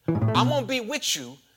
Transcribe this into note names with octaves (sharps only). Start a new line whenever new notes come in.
E3
G#2
A2
A3
B2